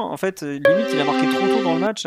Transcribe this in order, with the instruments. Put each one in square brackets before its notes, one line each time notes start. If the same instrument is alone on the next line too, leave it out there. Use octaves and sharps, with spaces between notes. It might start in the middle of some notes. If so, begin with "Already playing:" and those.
[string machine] C4 G4 [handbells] C#5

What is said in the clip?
En fait, limite, il a marqué trop tôt dans le match